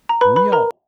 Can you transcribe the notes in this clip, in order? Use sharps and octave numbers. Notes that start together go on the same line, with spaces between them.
A#5
B4 B5
B4 B5
A#4 A#5